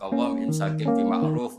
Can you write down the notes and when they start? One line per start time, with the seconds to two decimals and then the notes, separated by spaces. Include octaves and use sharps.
0.12 A#3 C#4
0.48 D#3
0.85 A#3 C#4
1.22 D#3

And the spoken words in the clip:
qawam insakim bi ma'ruf